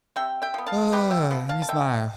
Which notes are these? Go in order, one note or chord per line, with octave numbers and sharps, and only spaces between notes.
C3 E5 G5
E5 G5
F3 B3
F5 A5
C3 G4 B4
E5 G5
F3 B3
F5 A5
A5
B2 E5 G5